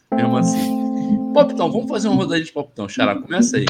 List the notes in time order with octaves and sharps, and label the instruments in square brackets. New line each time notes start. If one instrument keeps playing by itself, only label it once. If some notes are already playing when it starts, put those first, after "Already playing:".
[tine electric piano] A3 C4